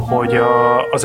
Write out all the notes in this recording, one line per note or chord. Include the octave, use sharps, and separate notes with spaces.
A#3
C4
A#4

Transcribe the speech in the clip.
hogy a, az